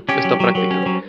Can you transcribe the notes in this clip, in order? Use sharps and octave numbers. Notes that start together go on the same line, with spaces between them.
C#4 G4
F#3
F#3
F#3
C#4
F#3